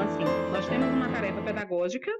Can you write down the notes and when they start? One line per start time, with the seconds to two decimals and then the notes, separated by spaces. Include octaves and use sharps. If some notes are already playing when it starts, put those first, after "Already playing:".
Already playing: F2 E3 A3 D4
0.21 D5
0.26 F2 C5
0.54 D5
0.67 E3 A3 D4
0.81 E5
1.09 F2